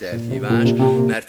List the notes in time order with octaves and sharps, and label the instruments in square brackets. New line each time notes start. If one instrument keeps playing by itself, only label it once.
[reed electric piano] A#2
C3
A#2
C3
C3
A#3